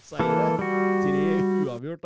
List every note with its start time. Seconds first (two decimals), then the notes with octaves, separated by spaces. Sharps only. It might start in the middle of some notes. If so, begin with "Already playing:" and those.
0.19 E3 A#3 A4
0.59 G3 F#4